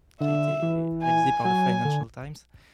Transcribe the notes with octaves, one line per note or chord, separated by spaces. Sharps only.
D3 E5
E3
G#5
F#3 G#5
D3